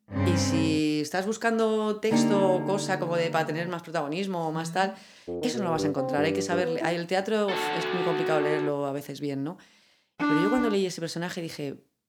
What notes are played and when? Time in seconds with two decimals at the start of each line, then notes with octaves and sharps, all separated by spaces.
0.13 G2 C#3 C4
2.11 D3 A#3 D#4 G4 A4
5.27 F2
5.41 D#3
5.53 B2
5.78 G2
5.97 C4
6.17 G2
6.51 G2
6.62 B3
6.81 E4
7.49 F#4 A4
10.19 D4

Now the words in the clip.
Y si estás buscando texto o cosa como de para tener más protagonismo o más tal, eso no lo vas a encontrar. Hay que saber, el teatro es muy complicado leerlo a veces bien, ¿no? Pero yo cuando leí ese personaje dije,